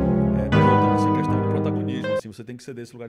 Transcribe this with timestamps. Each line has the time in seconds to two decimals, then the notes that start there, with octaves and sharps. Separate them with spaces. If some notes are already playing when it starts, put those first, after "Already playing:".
Already playing: C#2 C3 F3 G#3 C#4
0.52 G#2 D#3 G3 B3 B4
1.28 G#2 D#3 G3
2.04 C5